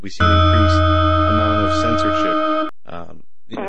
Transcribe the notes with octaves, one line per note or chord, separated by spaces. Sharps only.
F2 D#4 E6 F#6